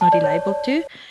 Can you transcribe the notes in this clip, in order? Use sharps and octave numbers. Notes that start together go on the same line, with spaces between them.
A5
D5
C#5